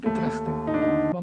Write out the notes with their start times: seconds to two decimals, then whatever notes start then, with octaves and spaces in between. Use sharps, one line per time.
0.05 D#2 A3
0.26 A3
0.46 D#2
0.67 D#4
0.74 D4
0.82 D#4
0.87 D3